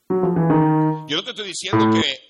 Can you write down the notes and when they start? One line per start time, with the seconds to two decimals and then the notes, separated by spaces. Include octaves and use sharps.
0.10 F#3
0.23 F3
0.36 E3
0.50 D#3
1.73 A2